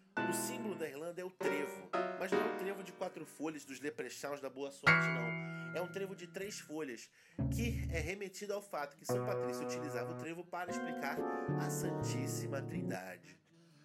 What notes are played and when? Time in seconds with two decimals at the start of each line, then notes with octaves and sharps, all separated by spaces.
0.17 B2 G#3 E4 F4 A5 F#6
1.41 F#3 G3 A#4
1.93 F#3 F4 D#5 E5
2.32 G3 G#3 A#3 D#4 F#4
4.87 E3 E4 F#4 F6 C7 C#7
7.39 D1 C3 A3 C#4
9.09 B2
10.68 A#3 B3 F#4 C5 F5
11.17 C#4 F4 F#4 G#4 A4 D5
11.48 D3 F#3 D#4 F#4
11.83 D#4 A#4
12.01 A#2
12.73 F3 F#3 C4